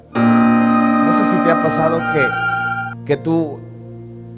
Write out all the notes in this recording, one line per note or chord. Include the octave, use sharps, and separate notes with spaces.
A#2 C4 D4 D#5 D#6
G5 F6